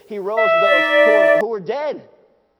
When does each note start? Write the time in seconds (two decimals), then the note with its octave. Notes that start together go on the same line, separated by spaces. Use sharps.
0.37 E5
0.65 D#4 D5